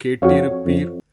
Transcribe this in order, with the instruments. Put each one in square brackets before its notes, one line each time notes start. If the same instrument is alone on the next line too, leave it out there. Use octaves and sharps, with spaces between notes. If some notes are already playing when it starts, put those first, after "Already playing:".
[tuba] F2 [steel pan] F#4 C#5 F5
[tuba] F2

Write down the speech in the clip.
கேட்டிருப்பீர்.